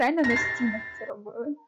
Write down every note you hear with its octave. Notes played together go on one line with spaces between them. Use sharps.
A#6
C7
A6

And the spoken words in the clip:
реально на стінах це робили.